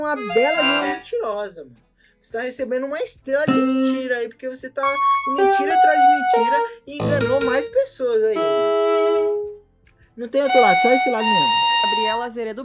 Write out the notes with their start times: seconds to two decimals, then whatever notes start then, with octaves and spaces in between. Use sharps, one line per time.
0.16 G#4
0.30 F5
0.58 E3 C4 F6
0.80 G3 C#4 F#4
3.48 C4
4.83 C#6
5.38 G4
5.70 F#5
5.91 F#5
6.34 A#4
7.00 A1
7.21 A#4
7.41 A#4
8.36 E4 G#4
10.47 F#5
11.20 A#5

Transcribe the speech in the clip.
uma bela de uma mentirosa, mano. Você tá recebendo uma estrela de mentira aí. Porque você tá em mentira atrás de mentira e enganou mais pessoas aí, mano. Não tem outro lado, só esse lado mesmo. Gabriela Azeredo